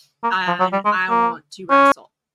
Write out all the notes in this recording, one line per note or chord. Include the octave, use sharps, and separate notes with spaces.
A#3
F3
F#3
G3
G#3
A#3
C#4